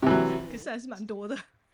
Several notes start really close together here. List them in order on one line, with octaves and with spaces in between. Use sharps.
C3 E3 F#3